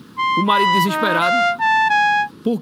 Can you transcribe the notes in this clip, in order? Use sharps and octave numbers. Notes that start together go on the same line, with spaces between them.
C6
B5
D#4
F5
A5
G#5